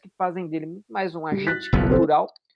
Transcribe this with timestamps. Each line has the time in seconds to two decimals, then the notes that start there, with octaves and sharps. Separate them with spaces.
1.32 G3
1.47 F#6 A6 B6
1.73 F#1 B1 F2
1.90 C4 A4 C5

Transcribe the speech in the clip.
que fazem dele muito mais um agente cultural